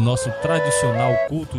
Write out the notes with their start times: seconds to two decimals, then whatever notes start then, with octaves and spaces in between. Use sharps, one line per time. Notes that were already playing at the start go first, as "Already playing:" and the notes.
0.13 C5
0.27 C#5
0.41 B4 D5
0.95 C#5 F5
1.08 E5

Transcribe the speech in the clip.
nosso tradicional culto